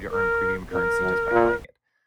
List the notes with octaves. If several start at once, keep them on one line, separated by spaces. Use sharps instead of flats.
A#4
F2 A#4
F#2
A#2